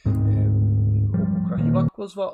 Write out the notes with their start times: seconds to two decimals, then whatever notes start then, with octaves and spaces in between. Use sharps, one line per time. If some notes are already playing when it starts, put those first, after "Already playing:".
0.06 D2 G#2 G#3 C4
1.14 F3 G3
1.57 A#2 D#3 A#3